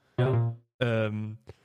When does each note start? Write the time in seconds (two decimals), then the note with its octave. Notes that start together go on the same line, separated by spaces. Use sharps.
0.18 B2
0.26 C3
0.33 A#2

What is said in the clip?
Ja. Ähm,